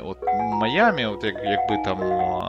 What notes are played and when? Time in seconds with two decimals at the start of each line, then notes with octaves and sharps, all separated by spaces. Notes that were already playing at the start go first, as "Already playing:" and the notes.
0.22 G#4 B4 F#5
0.39 G#5
0.52 F4 A#5
0.82 B4
1.11 F4
1.35 B4 D#5
1.46 F5
1.58 F#5
1.70 D#4 G#5
1.98 F#4 A#4 D#5
2.11 F5
2.19 F#5